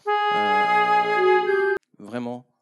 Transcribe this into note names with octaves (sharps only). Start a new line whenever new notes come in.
G#4
F#4
G4 G6